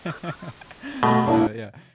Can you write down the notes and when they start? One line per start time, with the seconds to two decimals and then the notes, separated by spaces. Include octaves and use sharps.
1.03 B2 A3
1.26 A#3 D4 E4